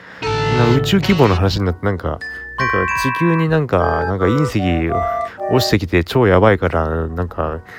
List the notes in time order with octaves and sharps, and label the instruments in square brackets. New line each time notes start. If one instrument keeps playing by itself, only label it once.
[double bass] A1 D3 [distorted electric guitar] D#4 A5 [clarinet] A4
[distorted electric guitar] F#3
[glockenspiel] A6
C6 C#6 G6 A#6 B6 D7
B5 G#6 D7 E7
[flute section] A4 G#5 G6
B4 D6 E6
D5 F#5
E5 F5 D6
F#4 D5 D#5 G5